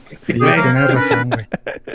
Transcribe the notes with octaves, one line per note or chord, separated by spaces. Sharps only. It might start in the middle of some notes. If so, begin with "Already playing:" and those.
G#4 D5 G5
F3 F#3 A3 A#3
C5 G5 F6
C#4 D4 A#4 B4